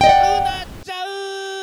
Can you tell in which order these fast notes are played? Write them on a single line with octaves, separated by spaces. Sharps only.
G5 D#5 D5 F#5